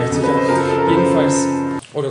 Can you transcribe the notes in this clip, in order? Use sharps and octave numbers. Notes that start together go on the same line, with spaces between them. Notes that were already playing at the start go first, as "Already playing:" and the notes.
Already playing: F2 C#3 F#3 A4 D#5
F2 C#3 F#3
B4
C5
F#2 C#3 F3 A#4
A4
A4
A#4
F#2 C#3 F3 B4
C5